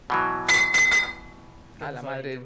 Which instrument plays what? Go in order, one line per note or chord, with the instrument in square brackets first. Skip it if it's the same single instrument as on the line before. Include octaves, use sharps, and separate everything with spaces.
[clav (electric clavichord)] B2 E3 F#3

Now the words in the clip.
A la madre.